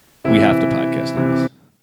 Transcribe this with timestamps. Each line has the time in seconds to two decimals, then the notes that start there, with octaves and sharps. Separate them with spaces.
0.24 C3 E3 E4
1.16 C3 E3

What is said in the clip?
"We have to podcast on this."